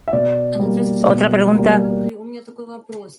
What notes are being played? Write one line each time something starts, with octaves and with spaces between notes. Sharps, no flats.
E5
B2 D5
G3 A#3
B2
G3 A#3